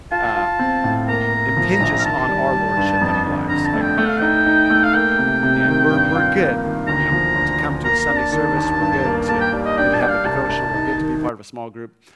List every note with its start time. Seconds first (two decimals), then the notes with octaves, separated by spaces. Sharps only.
0.11 F4 A5
0.36 F4
0.59 C4
0.84 A2
1.08 A#3 A#5
1.33 A#3
1.57 F3
1.80 A#1
1.99 A#5
2.04 D#3 A5
2.29 G3
2.53 G3
2.77 G2
3.01 F2
3.25 D3
3.49 D3 A#5
3.65 A5
3.74 A3
3.81 G5
3.97 A3 G5
4.07 F5
4.18 D#4 G5
4.46 D#4
4.70 A3
4.84 F5
4.94 A#3 G5
5.18 C3
5.43 C3
5.67 D#3
5.91 G2
6.15 F4
6.39 A#3
6.64 D#3
6.87 D2 A#5
7.12 F3
7.36 D2
7.60 D2
7.84 A#3 A#5
8.00 A#5
8.08 D4
8.16 A5
8.32 D#3 A5
8.57 D#2
8.80 G2
9.05 A#3
9.29 A#3 A5
9.40 G5
9.53 G3
9.65 D#5
9.77 D4 G5
9.94 A5
10.01 D4 G5
10.09 F5
10.25 C2 A5
10.49 C2
10.74 D#4
10.98 D#3